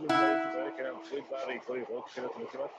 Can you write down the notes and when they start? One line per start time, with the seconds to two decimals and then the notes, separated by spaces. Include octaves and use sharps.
0.09 E4 F#5